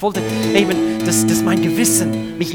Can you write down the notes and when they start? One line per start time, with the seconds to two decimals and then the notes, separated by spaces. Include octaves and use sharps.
0.15 A2 A4
0.29 B4
0.43 E3 A4
0.58 F#4
0.71 A2 E4
1.00 A2
1.28 A2
1.57 E3
1.85 A2
2.13 E3